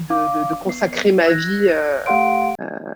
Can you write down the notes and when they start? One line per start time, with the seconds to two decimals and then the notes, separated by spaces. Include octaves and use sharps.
0.10 D4 F5 D6
0.66 B3 C7
1.26 E6 F#6 G#6 A#6
2.06 A3 G4 F5 F#5 C6 D7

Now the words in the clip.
de, de, consacrer ma vie à